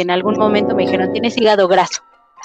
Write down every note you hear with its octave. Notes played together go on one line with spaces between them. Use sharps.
G2 B2 F3 C#4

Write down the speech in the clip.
En algún momento me dijeron, tienes hígado graso.